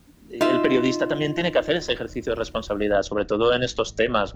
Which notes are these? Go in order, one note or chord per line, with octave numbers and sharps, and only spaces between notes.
D#4 F4 E5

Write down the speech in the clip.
el periodista también tiene que hacer ese ejercicio de responsabilidad, sobre todo en estos temas,